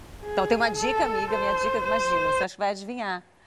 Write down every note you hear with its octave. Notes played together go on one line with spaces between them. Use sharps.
G#4
A4
C5
C5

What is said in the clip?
Então, tem uma dica, amiga. Minha dica, imagina, você acha que vai adivinhar.